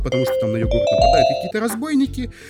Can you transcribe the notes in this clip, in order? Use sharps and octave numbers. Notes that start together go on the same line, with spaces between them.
C5
D5
E5
F5
F5
E5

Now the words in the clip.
потому что там на ее город нападают какие-то разбойники,